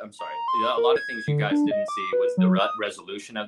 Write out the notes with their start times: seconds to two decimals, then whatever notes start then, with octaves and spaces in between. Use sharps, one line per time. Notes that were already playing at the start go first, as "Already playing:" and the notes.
0.19 A#5
0.48 C6
0.78 A#4
0.96 G#6
1.28 D3
1.51 D4
1.71 D#5
1.88 D6
2.13 B4
2.37 F#3
2.58 D#6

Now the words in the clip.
I'm sorry, a lot of things you guys didn't see was the re- resolution of